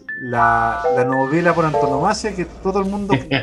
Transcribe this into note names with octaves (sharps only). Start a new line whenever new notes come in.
A6
F5 A5 B5 D6 E6 F#6
B4 E5 G5
A6
A4 A#4 D5 F5 A5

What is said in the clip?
la- la novela por antonomasia que todo el mundo